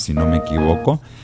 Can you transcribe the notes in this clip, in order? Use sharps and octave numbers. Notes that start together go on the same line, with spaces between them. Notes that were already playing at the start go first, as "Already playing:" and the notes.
A#3 D#5
A#3 G#5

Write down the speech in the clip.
si no me equivoco.